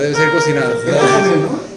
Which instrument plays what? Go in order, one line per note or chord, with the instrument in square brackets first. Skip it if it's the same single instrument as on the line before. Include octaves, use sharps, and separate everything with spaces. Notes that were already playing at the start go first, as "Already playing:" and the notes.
[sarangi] A#4
G4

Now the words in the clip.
Debe ser cocinada.